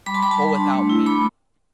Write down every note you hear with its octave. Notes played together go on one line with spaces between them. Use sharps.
G3 B5 D6
A5 C6
G3 B5 D6
A5 C6
G3
D4
A3
E4
A3 B5 D6